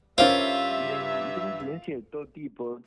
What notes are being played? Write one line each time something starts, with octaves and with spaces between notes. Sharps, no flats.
G2 C#4 F4 A#4 C5 D5 E5 F5